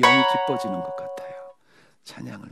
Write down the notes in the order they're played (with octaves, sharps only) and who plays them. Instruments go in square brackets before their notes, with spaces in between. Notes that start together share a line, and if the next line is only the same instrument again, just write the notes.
[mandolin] C#5 F#5 A#5 B5